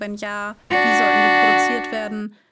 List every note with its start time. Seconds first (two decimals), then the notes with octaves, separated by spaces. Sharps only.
0.70 D4 F#4